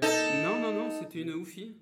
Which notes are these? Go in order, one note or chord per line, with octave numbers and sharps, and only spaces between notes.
D#4 A4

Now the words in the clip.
euh, Non, non, non, c'était une Oufi.